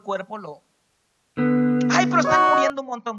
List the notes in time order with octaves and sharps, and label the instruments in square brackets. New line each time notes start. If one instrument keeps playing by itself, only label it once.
[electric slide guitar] D3 B3
[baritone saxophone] F#4 [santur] C#5 D#5 C#6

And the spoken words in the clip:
cuerpo lo... Ay, pero están muriendo un montón.